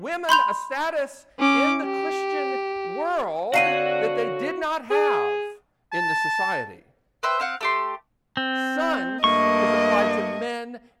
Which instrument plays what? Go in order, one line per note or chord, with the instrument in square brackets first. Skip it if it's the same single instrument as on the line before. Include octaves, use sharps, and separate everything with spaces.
[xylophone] B5 C6 G6 F7
[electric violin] C#4 D6
G4
[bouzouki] D3 C4 C#5 [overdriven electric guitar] F#4 F#5 [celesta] F5 C7 D#7
[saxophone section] G#4
[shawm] A5
[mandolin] B4 C5 E5 G5
C4 F5 F#5
A3 G4 C6
[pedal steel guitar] C4
[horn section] G2 A3 A#3 [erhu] D#5 [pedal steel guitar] C#6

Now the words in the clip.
women a status in the Christian world that they did not have in the society. Sons is applied to men